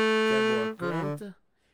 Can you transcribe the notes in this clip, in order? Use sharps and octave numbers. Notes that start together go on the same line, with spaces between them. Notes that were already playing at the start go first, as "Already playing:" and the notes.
Already playing: A3
F3
E3
D3